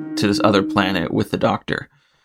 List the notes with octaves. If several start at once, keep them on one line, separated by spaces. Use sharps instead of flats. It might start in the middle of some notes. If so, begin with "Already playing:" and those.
Already playing: D#3